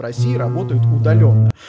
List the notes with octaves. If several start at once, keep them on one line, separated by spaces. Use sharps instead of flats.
B2
A#2
A2